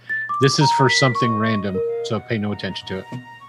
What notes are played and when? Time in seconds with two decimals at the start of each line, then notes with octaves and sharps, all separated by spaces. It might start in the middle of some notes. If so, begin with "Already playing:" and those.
0.09 A6
0.29 D6
0.61 A#5
0.89 B6
1.15 C#6
1.75 A#4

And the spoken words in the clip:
This is for something random, so pay no attention to it.